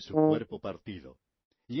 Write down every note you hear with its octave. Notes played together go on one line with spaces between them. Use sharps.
D#3